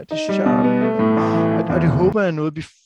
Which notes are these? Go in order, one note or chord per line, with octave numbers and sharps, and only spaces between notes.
D#4
G3
B2
B3
A3
A2
A1
E3
F3
E2
F#1